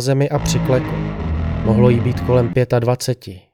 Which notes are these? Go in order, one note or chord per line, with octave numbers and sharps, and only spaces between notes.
A1
D#3
G#1
D#2
E1
G#3
G1
F2